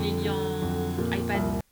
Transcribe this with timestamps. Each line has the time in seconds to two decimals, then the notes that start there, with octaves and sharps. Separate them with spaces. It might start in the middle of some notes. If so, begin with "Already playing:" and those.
Already playing: F2 D3
0.25 D3
0.62 F2
0.98 A#2
1.34 C2